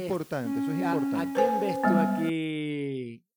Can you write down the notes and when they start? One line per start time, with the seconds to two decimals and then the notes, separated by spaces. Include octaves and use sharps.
0.44 C#4
1.35 B4 C5 G#5
1.84 G3 G#3 B3